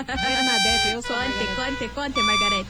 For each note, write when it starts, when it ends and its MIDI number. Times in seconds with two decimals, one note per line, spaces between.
0.18 0.92 79
1.05 1.93 71
2.16 2.57 86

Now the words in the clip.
Bernadette, eu sou Conte, Margarete. conte, conte, Margarete.